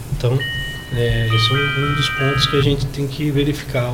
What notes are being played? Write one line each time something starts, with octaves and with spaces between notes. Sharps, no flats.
A#6 F#7
D#6 D7 F#7 G7
F6 G6 B6 D7 D#7
E6
G#6 F7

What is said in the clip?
Então, é, esse é um, um dos pontos que a gente tem que verificar.